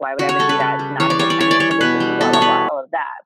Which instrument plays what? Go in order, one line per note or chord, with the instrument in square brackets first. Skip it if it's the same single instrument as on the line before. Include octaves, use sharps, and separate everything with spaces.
[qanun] C#3 F#4
C#5
G3 A4
B4
C#3
G3
E3 C#5
D5
G3 C#5
D5
E3 C#5
D5
G3 C#5
C#5
B2 B4
G3
B3 A4
C#5
B3 B4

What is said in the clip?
Why would I ever do that? It's not a good financial decision, blah, blah, blah, all of that.